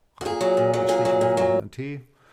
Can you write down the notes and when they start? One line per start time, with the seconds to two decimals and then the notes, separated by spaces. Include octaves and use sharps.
0.21 F#4
0.25 A#2 G#4
0.41 F#3
0.57 A#2
0.74 F#3
0.89 A#2 G#4
1.05 F#3
1.21 A#2
1.37 F#3